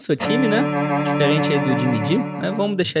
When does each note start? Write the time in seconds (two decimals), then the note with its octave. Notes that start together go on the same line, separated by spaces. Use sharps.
0.20 D3 F#3